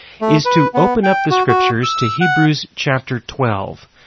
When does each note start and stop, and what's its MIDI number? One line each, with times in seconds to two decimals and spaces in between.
0.21 0.37 57
0.45 0.68 71
0.74 0.94 59
1.03 1.25 79
1.30 1.43 66
1.49 1.70 66
1.83 2.16 88
2.21 2.45 78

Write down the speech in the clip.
is to open up the scriptures to Hebrews chapter 12.